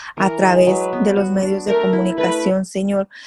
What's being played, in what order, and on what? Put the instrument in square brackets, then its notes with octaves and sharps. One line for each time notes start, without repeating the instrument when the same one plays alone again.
[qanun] E3 [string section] A#4
[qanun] G#3
[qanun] F#3 [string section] B4
[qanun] B3
F#4
D4
[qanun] A3 [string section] A#4
[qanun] E4
[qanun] A3 [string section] B4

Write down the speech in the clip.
a través de los medios de comunicación, Señor.